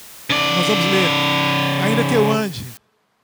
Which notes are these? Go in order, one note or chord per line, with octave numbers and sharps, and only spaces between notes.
C#3 D5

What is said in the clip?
nós vamos ler: Ainda que eu ande